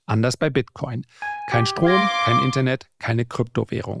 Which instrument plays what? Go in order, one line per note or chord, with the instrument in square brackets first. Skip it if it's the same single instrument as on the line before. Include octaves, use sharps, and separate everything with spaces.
[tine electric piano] G#5
G4
[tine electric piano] F5 G#6 A#6 [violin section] C6 D6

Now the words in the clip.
Anders bei Bitcoin. Kein Strom, kein Internet, keine Kryptowährung.